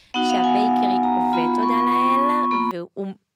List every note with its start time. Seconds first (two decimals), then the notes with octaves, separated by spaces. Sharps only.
0.14 B3 D#4 F#4 F#5
0.30 F5
0.44 G#5
1.03 A#5
1.33 B3 F4 B5
1.63 C#6
1.77 C#6
1.92 C#6
2.51 A#3 F4 B5